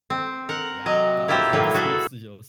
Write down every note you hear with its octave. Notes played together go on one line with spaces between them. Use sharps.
C4
A#4 F#5
F#3 D#5 A#5
A#3 E4 F4 G4 C5 E5
A2 F#3 A#3 B4 C#5
F#4 G#4 A4 E5